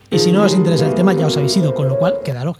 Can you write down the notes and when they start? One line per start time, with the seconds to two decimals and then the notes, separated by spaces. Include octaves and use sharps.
0.12 D#3 F3 G#4
0.35 G3
0.42 F#3 G#3 G4
0.72 B3 G4
0.79 A#3
0.86 A3 B3
1.02 G4
1.17 A#3 C4
1.23 G4
1.31 F#4
1.60 C5
1.81 C5
1.90 C#5